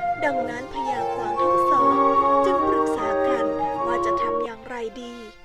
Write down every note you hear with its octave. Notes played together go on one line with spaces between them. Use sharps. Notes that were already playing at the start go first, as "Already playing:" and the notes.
Already playing: F5
D#4 G#4 C5
G4 C5
A#5
G#5
F4 A#4 C#5 G5
G#5
F4 C5 C#6
C#4 G4 A#4
C#4 F4 G#4 C#5
D#4 G4 A#4
D#4 G4 C#5 D#6
D#4 A#4 C#5 D#6
G#5
F4 G#4 C#5 C#6
D#4 A#4 C#5